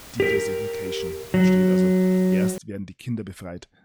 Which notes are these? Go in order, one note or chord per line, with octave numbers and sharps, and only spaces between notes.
G4 A#4
F#3